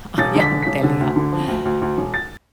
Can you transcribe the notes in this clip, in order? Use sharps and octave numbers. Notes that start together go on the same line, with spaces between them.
E1 A6
D3
B6
E1
E1 B6
D3
D2
D3
F3
D2
D2
D2
E1
A6